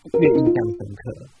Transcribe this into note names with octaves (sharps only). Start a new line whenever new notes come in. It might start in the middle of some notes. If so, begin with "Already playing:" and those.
A#4
A#4
D#4
F4